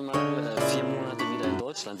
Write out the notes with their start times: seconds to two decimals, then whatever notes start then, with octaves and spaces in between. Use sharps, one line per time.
0.14 D3 C#5 D#5 G5 C#6
0.57 A#2 C#3 E4 D5
1.19 D4 C#6 B6
1.43 F#2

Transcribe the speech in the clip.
mal äh, vier Monate wieder in Deutschland.